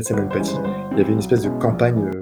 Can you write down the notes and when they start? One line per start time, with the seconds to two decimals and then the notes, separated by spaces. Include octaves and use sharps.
0.06 C5
0.13 G1 B4
0.31 C5
0.39 G2 E3 G#3 C#4
0.48 C5
0.56 B4
0.64 G1 C5
0.91 G2 E3 G3 C4
1.17 B1
1.44 B2 G#3 C#4 E4
1.69 A#1
1.95 A2 E3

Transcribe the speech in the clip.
de Samuel Paty. Il y avait une espèce de campagne